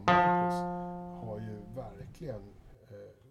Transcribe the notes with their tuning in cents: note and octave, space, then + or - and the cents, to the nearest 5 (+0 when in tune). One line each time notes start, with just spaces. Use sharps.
F3 +15